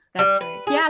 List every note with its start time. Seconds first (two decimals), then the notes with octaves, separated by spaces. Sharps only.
0.19 G3
0.41 B4
0.67 G#4